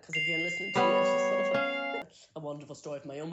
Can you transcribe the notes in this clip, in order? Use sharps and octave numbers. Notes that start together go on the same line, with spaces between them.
C7 F7
G3 B3 C#5
C#4 F5